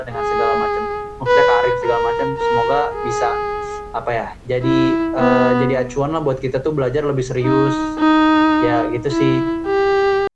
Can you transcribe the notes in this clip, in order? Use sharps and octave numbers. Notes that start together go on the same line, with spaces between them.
G#4
B4
A#4
A#4
G#4
E4
B3
D#4
D#4
E4
G4